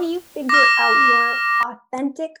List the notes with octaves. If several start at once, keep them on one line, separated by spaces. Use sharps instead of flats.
D6 F6 A#6